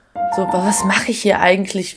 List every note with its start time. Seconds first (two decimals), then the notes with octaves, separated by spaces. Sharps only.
0.16 F5
0.32 A5
0.49 A5
0.65 A#5
0.77 C6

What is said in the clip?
so, was mache ich hier eigentlich?